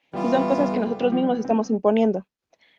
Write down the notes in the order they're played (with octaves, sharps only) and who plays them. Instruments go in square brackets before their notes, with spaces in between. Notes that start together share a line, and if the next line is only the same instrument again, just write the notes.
[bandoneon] E3 B3 F4 [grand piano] G3
[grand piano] G3
G3
A3
G3
G3
F3
G3
B3
C4